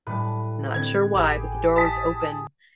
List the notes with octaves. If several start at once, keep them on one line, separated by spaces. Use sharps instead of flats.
A2 G3 B4 A5
D3 C4 G#6
G#1 G4 G#4
A5 D#6 B6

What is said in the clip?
Not sure why, but the door was open